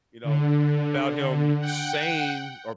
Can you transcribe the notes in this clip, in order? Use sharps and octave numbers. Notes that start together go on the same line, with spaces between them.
D3
F#5 G5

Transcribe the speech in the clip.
You know, about him saying or